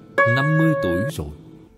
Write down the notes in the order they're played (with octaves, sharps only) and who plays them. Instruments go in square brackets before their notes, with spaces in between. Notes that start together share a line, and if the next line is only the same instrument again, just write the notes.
[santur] C#5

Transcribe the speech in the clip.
năm mươi tuổi rồi.